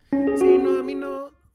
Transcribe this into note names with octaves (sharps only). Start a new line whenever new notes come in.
C#4
G#4
F#4